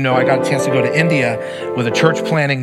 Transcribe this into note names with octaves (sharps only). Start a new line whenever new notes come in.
D3 F3 C4 E4 G4 B4
G4 B4
D5
A4 C5
C5 E5
F4 A4
F3 A3 C4 E4 G4 B4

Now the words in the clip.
know, I got a chance to go to India with a church planting